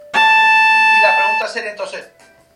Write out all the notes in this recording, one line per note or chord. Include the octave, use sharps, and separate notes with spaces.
A5